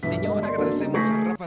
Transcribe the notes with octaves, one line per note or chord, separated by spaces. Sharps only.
B1 G2 E3 E5 B6
G3 G#3 A4 D#5
G1 D5 D#5 C6
A#3 C4 D4 F#4 A4 A#4
C#3 D#4
A3 G#4 C#6 G6 A#6 B6